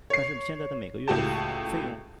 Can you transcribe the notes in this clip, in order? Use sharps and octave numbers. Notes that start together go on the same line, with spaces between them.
C#5 C7
C#2 A2 F#4 G4 A5